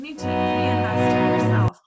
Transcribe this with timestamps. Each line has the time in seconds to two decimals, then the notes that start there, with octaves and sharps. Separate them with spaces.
0.19 F#2 F#3 B3 D#4
0.54 G2
0.89 G#2 B2 F#3 B3 D#4
1.24 A2